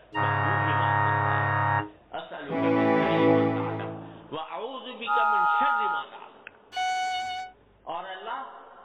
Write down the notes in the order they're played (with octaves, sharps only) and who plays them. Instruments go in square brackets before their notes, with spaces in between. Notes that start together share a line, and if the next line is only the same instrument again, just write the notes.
[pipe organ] G#2 C#3 A#5
[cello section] A2 E3 C#4 G4 A4 B4
[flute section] G#5 A#5 D#6 F6
[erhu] F#5